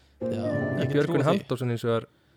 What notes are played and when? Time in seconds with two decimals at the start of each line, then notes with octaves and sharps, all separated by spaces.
0.21 A#2 C5
0.43 D3 D#5
0.50 C#3 D5
0.61 C3
0.69 B2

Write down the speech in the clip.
Já, ég en get Björgun Halldórsson eins og var,